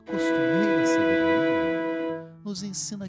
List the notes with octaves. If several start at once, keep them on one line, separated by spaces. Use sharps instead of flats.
E4 B4